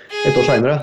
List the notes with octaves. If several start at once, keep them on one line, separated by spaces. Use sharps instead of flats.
G#4